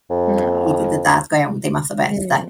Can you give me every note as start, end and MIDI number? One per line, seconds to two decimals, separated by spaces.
0.10 1.14 41